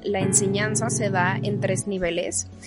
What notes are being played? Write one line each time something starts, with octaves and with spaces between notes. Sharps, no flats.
A#2 C#3 F3 A3 G4 G#4